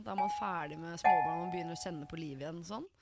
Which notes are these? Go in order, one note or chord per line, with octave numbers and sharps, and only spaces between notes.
G#5
D#5 F#5 G#5 A5